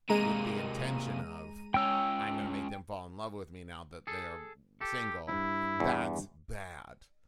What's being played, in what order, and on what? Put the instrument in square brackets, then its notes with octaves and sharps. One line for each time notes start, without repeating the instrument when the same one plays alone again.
[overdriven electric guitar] C3 A#3 [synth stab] G#3 A#5 D#7
[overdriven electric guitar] C#2 C#4 [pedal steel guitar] G5 E6
[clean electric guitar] G#4 A4
[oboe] G4 [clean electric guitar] A4
[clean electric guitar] D2 G2 [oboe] E4
[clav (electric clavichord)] E2